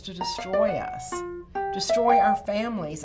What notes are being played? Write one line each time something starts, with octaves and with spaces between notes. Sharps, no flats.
A#5
F5
D5
F#5
F4
G4
E5
G5